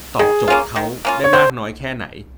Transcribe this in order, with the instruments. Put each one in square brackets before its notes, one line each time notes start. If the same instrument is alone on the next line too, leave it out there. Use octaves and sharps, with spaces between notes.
[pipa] D#3 [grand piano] G#4
[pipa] A#3 C#4 F4
D#3
A#3 C#4 F4
[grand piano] C#5
[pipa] C4 [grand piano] C5